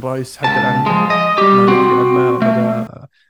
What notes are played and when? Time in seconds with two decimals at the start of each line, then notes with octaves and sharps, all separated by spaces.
0.44 C#2 A5
0.86 F3 G#3
1.10 D#5
1.38 G3 G4
1.68 C4 F#4
2.42 A3